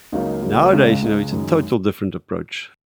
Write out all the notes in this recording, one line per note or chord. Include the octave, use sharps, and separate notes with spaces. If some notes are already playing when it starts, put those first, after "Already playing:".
C#2 C#3 F#3 A#3 D#4
C#2 C#3 F#3 A#3
C#2 C#3 G#3 C#4
C#2 C#3 G#3
F#2 D#3 G#3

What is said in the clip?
Nowadays, you know, it's a total different approach.